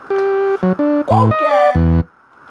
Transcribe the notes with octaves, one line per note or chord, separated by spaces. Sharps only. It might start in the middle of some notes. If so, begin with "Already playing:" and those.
G4
F#3
D4
A2
D#5
D5
E2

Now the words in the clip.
qualquer,